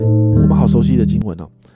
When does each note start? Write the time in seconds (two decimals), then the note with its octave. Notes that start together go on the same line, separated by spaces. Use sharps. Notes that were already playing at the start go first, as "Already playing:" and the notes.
Already playing: A2 A3 D#4 A4 C5
0.33 D#2 D#3 G3